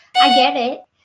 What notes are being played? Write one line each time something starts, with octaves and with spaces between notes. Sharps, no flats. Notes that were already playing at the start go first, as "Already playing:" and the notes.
F#5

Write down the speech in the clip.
I get it.